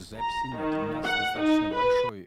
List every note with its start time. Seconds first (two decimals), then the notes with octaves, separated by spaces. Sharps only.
0.19 A#5
0.57 D#3
1.04 F#5
1.39 D#4
1.74 B4